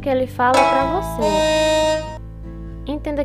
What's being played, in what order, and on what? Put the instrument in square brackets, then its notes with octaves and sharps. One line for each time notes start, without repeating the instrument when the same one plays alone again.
[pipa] C#4 E4
[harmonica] D#4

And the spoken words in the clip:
que ele fala para você. Entenda